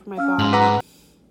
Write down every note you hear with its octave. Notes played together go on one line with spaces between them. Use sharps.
C#4 F5 E6 F6
G#2 C6 F7 F#7
B4 F#5 A#5 D6 E6